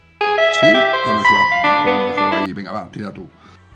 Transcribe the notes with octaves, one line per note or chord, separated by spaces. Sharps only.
G#4
E5
E5
G4
C5
B5
F5
D4
B3
D4
E4